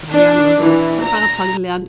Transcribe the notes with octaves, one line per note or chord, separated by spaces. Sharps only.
D4
E3
A#5